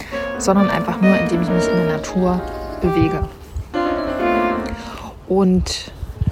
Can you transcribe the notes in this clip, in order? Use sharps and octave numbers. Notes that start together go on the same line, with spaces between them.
A#3 C4 C#5
A3 B3
A#3 D5
A3
A#3
A3 B3 D#5
A#3
A3 B3
D4 E4
C#4 D#4 A#4
G#4
G4
F#4
D#4 F4
D#4 F4
D4 E4
G4
C4 D4 F4
C#4 D#4
D4 E4
C4 D4
A3 B3 F4
A#3
A3
A#3